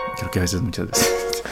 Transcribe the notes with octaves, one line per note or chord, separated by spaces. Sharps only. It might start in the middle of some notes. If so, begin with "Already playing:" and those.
Already playing: C5 F#5 A#5 C#6
F#4 A#4 C#5 F5